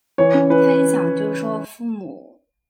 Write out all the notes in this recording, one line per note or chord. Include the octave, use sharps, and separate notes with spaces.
E3 C#5
C#4
E4 B4